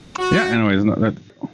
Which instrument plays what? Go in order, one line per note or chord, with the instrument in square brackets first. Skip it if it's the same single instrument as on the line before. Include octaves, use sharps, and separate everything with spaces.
[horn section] F#4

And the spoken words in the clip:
yeah. Anyways, no, that